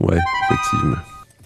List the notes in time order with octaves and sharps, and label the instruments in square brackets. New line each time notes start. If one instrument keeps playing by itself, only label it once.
[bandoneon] G5
C6
B5
G5
D#6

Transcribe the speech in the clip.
ouais, effectivement.